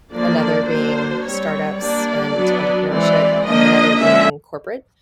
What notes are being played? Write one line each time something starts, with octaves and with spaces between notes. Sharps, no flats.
D3 F3 A#3 D4 D5
F#3 A#3 D4 C5
G3 C4 C#5
G3 A#3 D4 D5
F#3 B3 D4
E3 G#3 C4 D5
F3 A#3 D4 D#5
D3 F3 G#3 C#4 E5